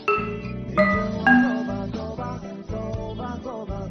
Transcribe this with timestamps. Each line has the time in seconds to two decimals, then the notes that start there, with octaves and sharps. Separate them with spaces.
0.08 G#4
0.78 G3 D#5
1.27 B3